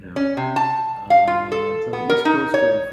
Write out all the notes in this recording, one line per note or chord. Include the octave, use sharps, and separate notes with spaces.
C#4
C3
A5
F5
F4
A4
B3
A#4
D#4
C#5